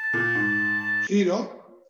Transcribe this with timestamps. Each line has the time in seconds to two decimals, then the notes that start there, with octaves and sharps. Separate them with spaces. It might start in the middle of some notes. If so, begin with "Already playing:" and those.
Already playing: A5
0.13 A#2
0.35 G#2
0.80 A5